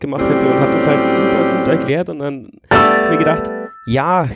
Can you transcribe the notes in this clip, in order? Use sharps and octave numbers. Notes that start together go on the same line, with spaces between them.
A2 F#3 G3 C4 C#4 G4
G3 A3 B3 E6 A6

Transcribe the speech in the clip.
gemacht hätte und hat das halt super gut erklärt. Und dann habe ich mir gedacht, ja,